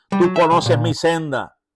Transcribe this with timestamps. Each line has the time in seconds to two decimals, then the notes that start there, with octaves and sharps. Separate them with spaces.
0.12 G3
0.24 F#3
0.36 E5
0.51 C2
0.66 A#2